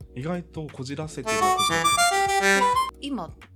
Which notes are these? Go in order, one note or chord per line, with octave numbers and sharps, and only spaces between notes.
A3
F#4
D6
E3
D6
F5
G4
G4
G3
B4
C6